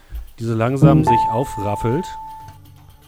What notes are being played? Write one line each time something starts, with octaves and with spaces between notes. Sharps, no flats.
D#2
A5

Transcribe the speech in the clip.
die so langsam sich aufraffelt.